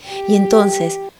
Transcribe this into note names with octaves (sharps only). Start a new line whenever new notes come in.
G4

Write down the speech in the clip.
Y entonces